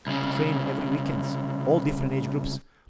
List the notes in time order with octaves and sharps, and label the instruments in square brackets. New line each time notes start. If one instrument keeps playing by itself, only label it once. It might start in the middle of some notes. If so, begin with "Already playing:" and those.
[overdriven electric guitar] C2 C#3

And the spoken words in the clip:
train every weekends all different age groups.